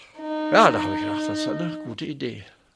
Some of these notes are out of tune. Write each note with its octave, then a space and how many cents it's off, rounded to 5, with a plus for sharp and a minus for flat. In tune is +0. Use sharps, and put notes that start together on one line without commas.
D#4 -20